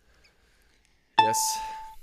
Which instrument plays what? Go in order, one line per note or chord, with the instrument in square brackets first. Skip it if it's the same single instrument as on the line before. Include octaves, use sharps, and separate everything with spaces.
[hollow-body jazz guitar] A5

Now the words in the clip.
Yes.